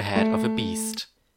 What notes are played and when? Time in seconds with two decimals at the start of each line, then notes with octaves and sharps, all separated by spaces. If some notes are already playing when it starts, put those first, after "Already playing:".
0.16 A3